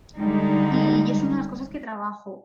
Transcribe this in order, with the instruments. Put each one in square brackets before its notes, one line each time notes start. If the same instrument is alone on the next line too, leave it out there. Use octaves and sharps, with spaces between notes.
[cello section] D3 G3 G#3 D#4